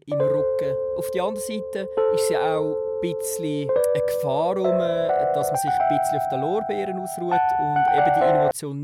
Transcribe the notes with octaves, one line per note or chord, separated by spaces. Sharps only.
D5
A4 C5
A4 C5
C5
B4 D5
C5 E5
D5 F#5
G5
F#5
E5 G5
F#5 A5
F#5
G5
D5 F#5
C5 E5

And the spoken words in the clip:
im Rücken. Auf der anderen Seite ist es ja auch ein bisschen eine Gefahr um, dass man sich ein bisschen auf den Lorbeeren ausruht und eben die Innovation